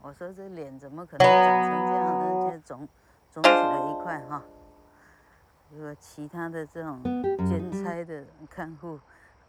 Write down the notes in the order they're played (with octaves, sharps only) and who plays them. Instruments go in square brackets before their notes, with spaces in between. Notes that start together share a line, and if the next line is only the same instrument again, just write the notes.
[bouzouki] F#3 B3
[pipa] G#3 D4 F4 C5
[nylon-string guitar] B3
G4
F#2
D#4
G3